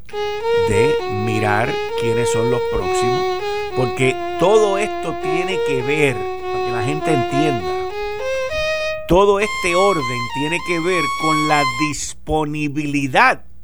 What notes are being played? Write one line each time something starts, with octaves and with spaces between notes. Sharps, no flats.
G#4
A#4
A#4
F#4
G#4
A#4
F#4
G#4
F#4
F4
F#4
A#4
G#4
F#4
F#4
F4
F4
F#4
G#4
C5
D#5
C6
C#6
C6
A#5
C6
C#6
C#6
C6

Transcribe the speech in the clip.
de mirar quiénes son los próximos, porque todo esto tiene que ver, para que la gente entienda, todo este orden tiene que ver con la disponibilidad